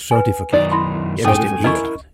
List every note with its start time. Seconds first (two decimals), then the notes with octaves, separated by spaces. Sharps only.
0.11 B4 G#5
0.53 F#2 D#3 D#4 D5
0.72 E4 B5 C6
1.25 A3 C#4 D4 G5 G#5 D#6
1.64 E4 A#4 D#5 C#6